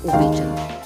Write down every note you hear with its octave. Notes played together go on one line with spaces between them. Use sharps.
G5
D#2 D#3 G#3 F5